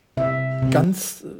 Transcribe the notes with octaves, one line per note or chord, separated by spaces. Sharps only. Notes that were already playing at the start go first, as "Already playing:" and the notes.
C3 E5
C3